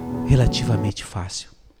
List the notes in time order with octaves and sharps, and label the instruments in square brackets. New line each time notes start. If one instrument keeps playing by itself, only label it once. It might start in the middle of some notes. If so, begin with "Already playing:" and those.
Already playing: [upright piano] E2 B2 B3
E2 B2 B3
B2 F#3 A3
B2 F#3 A3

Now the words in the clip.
relativamente fácil.